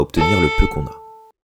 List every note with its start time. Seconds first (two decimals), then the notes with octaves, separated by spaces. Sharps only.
0.17 A4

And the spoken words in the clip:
obtenir le peu qu'on a.